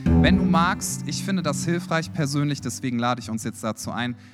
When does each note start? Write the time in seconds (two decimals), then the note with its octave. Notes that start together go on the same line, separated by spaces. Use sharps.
0.06 E2
0.28 F#3